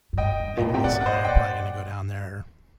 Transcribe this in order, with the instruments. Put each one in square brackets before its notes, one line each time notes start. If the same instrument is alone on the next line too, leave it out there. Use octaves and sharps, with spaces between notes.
[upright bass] G2
[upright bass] F#2 [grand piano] D#5 G5
[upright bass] G2
A#2
A2
[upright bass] C3 [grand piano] G5
[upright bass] A#2 [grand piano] D5 F#5
[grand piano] F#5
C5 D#5
G5
D5 F#5